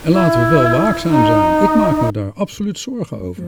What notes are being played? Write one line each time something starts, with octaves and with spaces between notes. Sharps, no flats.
E4
D#4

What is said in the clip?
En laten we wel waakzaam zijn. Ik maak me daar absoluut zorgen over.